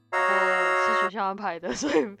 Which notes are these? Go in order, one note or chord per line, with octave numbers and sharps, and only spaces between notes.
F#4 C#5 D#5 F5 A#5 E6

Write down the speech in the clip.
我是学校安排的， 所以